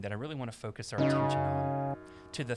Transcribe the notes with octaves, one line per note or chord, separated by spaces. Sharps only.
F#2 C#3 D#4